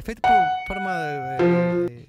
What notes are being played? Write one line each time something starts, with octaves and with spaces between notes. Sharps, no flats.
F#5
F3